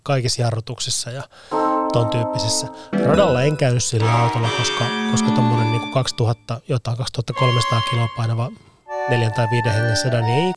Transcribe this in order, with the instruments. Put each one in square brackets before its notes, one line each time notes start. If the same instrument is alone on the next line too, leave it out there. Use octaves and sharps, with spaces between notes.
[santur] C4 D#4 A4
[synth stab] E3 G3 A3 B3 C#4
E2 B4 E6 D#7
[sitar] F#2 [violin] D#4 A#4
[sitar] C#3 F#3 [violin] D6 G6
[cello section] A3
[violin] D4
D6
[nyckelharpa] C#5 C6
[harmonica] F#4 D5 A5
A5
D4 G4 D5
E4
F#5 A#5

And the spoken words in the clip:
kaikissa jarrutuksissa ja ton tyyppisissä. Radalla en käynyt sillä autolla, koska, koska tuommoinen niin 2000, jotain 2300 kiloa painava neljän tai viiden hengen sedani ei